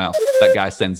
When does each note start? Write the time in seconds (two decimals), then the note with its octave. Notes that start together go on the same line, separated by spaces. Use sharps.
0.14 D#5
0.20 A4
0.26 C#5
0.33 C5